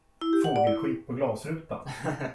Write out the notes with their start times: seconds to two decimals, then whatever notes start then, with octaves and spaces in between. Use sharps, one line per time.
0.22 E4
0.33 G4
0.44 F#5
0.56 D5
0.67 E4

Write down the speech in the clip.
fågelskit på glasrutan.